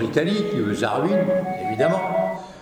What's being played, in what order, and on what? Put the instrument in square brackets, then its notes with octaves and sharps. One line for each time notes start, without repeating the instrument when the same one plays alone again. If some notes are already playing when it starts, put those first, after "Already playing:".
[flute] G#4
B4
C#5
C#5
F#5
F#5
E5
F#5
E5